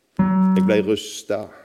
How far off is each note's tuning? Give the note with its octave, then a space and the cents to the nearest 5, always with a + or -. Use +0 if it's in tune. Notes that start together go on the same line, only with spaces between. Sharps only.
F#3 +30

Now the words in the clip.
Jeg ble rusta,